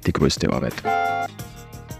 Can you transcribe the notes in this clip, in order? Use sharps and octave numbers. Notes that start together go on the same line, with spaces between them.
C4 A4 F5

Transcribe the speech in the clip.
die größte Arbeit.